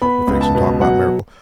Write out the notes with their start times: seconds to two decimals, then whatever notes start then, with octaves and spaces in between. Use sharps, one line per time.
0.02 B3 B5
0.27 C#2
0.41 A5
0.55 B2
0.81 F#3 F#5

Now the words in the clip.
We're fixing to talk about miracle.